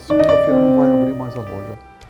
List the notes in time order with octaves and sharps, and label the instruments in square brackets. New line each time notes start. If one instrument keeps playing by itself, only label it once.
[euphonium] D#4 [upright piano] D5
[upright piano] D#5
D5
[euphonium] C4